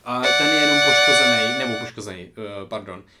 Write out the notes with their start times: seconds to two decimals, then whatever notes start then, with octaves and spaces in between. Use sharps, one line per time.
0.23 D5 F#5